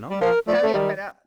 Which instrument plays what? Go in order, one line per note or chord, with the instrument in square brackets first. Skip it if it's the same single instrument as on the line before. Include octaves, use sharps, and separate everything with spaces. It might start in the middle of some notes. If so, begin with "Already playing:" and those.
[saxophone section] G3
[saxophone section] F3 [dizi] A#4
[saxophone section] F3 A3 [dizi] D5
[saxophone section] A3
D#3 G3